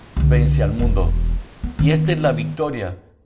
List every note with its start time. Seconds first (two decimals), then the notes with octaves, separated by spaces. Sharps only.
0.17 C2 D3
0.79 E1 E3
1.63 B3
1.79 D#3 B3